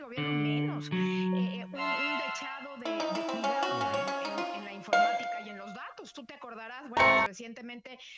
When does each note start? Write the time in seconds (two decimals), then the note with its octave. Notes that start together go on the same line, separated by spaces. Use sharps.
0.18 D3
0.92 F#3
1.76 E5 F#5 A5 C6 E6 F6
2.85 E4
3.00 D#4
3.15 E4
3.29 C4
3.44 C#4
3.63 F#4
3.81 C#4
3.94 C#5
4.07 C#4
4.25 D#4
4.38 F4
4.93 F5
6.97 A3 C4 A#5 C#7